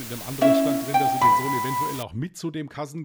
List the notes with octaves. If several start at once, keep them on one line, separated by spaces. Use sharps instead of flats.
C#4 E4 E5
G5
B5